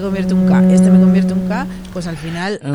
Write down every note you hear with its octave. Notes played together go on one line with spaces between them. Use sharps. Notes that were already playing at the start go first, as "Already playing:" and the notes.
F#3